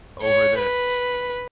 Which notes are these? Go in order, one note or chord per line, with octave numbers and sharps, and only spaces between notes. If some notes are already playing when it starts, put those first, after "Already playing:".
C#5
B4